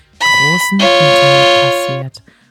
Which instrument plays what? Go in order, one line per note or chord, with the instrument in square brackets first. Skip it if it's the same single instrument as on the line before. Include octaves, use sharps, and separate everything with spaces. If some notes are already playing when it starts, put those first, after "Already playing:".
[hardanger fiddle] B5
F4 C#5